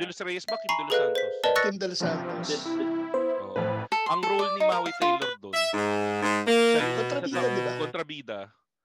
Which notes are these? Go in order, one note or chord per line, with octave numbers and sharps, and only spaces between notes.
E5
G#5 A#5 B5 C#6 C7
G#4 A4 B4 D#5 F5 F#6
C5 B6
A#4 B4 D5 D#5 A5
C#6 E6 F#6 A6 A#6 C#7
E2 G2 C3 F3
E4
B3 C5
A1 F2 A2 B4
A4
C6
A4
D5
D#4
A#4
F5
F4
B4
E5
G#2
G#2
A#3
B2
B2